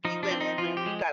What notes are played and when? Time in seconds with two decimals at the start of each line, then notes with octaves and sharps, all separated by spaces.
0.05 F3 D#4
0.23 D4
0.31 C4
0.41 D#4
0.58 F3 F4
0.77 G4
0.86 G#3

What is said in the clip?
be women when we've got